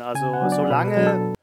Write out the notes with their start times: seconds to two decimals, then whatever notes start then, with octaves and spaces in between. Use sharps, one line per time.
0.15 C#3 G#5
0.33 F#5
0.42 F#3 B3 D4
0.52 D5
0.70 B2 B4
0.88 A4
0.97 F#3 B3 D4
1.07 A4